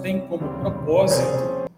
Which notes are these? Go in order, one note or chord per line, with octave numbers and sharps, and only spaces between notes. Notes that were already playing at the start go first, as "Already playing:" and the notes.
Already playing: C2 C3 G3 C#4 C#5
D#2 C#3 G3 C4 G4
C#5
C3 F3 A#3 C#4 G#4 C5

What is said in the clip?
tem como propósito